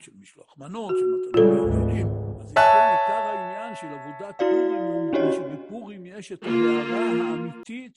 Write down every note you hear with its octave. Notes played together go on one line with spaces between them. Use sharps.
F#4
C#3 G3 G#3 F4 A4
G#1 D2 E3
G#1 C#2
C#5 E5 G#5 A5 F#6
E4 F#4 D5 F5
C#4 D4 F#4 G4 C#5 D#5
A#3 F4